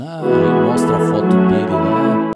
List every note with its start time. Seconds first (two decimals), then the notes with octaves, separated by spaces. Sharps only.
0.22 E3 G#3 B3 F#4
0.71 E3 B3 A4
1.21 F#3 A3 C#4 F#4
1.71 E3 A3 C#4 E4